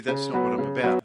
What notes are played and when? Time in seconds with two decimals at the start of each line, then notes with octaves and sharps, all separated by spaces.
0.08 C#3
0.33 F#3 B3 F#4 B4
0.58 C#3
0.83 F#3 B3 F#4 B4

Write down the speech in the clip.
that's not what I'm about.